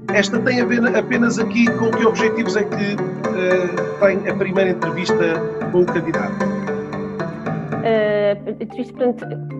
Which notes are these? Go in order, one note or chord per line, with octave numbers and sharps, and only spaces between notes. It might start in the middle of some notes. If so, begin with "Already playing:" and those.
Already playing: B1
G3 G4
B1
F#3
F#3
G2
G2
B1 D5
A2 B4
A2 B4
F#3
A1
F#3
A2 C5
F#3 D5
D3 C5
G2
G2
D3
E3 B4
A2 A4
E3
A1
A1 B4
G3 C5
G3 C5
D3
G2
E3
A1
A1